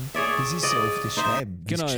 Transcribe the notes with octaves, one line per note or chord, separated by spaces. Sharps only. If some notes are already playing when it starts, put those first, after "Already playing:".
G#4 C#5 D5 E5
C#3 D5 D#5
D#4 C5 E5